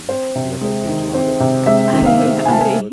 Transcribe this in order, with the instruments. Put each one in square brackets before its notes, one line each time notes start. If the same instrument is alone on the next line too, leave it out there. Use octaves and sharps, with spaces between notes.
[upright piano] C4 C5
C3
G#3
D#3
C4
C3
G#3 E5
D#3
F5
C4
C3 G#5
A5
G#5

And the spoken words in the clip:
nu, nevajag bieži lādēt. Katru arī, dienu, katru arī. Dienu,